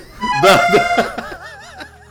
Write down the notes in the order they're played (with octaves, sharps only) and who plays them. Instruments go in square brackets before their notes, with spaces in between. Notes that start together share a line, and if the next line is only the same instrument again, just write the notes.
[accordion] B5
G#5
F5
F5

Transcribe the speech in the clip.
Да, да.